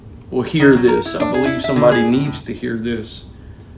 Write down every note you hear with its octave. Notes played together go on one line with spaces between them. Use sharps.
D#3
F#3
A#4
E4
D4
G#4
E4
E5
D3
G#4
A2
A2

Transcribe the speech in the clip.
will hear this. I believe somebody needs to hear this.